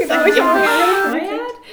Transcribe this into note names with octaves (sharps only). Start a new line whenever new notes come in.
D4
D4
F4
G4
A#4
A4
G4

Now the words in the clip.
Genau, ich ihr hab auch bescheuert?